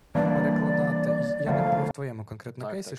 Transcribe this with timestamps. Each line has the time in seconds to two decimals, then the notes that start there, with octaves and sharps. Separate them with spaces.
0.15 E3 G3 A#3 D4 D5
1.47 D3 F3 A3 F5 G5